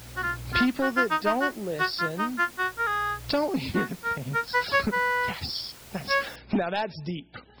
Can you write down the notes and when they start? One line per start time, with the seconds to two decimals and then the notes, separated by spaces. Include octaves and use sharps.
0.17 F#4
0.23 F4
0.53 F4
0.82 F#4
0.97 F4
1.11 D#4
1.26 D#4
1.41 F#4
1.80 F#4
1.99 F4
2.19 D#4
2.38 F4
2.58 F#4
2.78 A#4
2.87 G#4
3.75 F#4
4.04 A#4
4.34 A#4
4.54 B4
4.73 C#5
4.92 B4
6.10 C#5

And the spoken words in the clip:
People that don't listen don't hear things. yes. That's now that's deep.